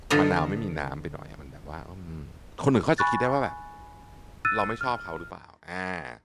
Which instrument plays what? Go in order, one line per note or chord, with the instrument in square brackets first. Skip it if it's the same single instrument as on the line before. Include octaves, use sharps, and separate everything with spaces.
[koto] D3 F4 A4 B4 D#5 A#5
[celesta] G#5 B5 C#6 F#6 A6
E6 F#6 A6 D#7
F6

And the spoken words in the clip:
มะนาวไม่มีน้ำไปหน่อยมันแบบว่าอคนอื่นเขาจะคิดได้ว่าแบบเราไม่ชอบเขาหรือเปล่า อ่า